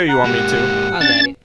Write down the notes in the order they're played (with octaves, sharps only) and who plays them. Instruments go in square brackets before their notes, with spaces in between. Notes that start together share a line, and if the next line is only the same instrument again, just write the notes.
[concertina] F#5 [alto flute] A#5
[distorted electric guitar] G#2 A#3 [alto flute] G4
[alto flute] C#4 [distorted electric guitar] D4 [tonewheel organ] A6